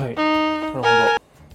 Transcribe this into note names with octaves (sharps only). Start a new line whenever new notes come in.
D#4
A#4 G#5